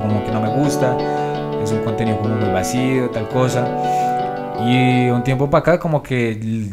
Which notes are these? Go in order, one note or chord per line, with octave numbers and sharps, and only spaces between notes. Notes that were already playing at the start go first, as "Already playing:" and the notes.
Already playing: A3 B3 C#4 E4
B2
F#3 C#4
D3
F#3 A3 D4
G3
D4 F#4 B4
D3
A3 D4
A3
E4 A4 C#5
F#3
A3 C#4 E4
B2
F#3 C#4
B2
A3 E4
A3
E4 G4 C#5
D3
F#3 B3 D4
B3
F#4 B4
B2
G3 D4
B3
F#4 A4
B3
F#4 B4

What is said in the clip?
como que no me gusta, es un contenido como muy vacío, tal cosa. Y un tiempo para acá como que